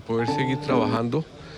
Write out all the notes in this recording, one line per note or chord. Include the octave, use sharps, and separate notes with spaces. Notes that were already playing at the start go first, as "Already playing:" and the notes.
G#5
D3 A5
G#3 B3 D4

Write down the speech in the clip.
poder seguir trabajando.